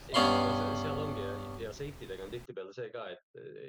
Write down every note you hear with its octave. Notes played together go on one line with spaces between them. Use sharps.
G2 B3 C#4 F5 B5 C6